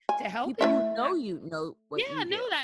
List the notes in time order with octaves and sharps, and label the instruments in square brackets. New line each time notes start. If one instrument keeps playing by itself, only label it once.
[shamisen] G#5
A3 E4 E5